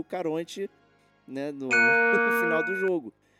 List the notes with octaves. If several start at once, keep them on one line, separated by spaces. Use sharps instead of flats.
A#3 F#6 C#7 D#7